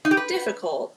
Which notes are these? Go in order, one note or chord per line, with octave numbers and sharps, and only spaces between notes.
D#4
G4
B4